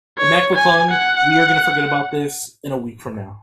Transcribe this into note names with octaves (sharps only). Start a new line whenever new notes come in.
C#5
G#5
F#5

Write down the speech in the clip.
And Mac McClung, we are going to forget about this in a week from now.